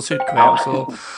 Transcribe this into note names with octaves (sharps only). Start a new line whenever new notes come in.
C5
G5
F5
A#5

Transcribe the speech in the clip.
Sydkorea. Ja. Så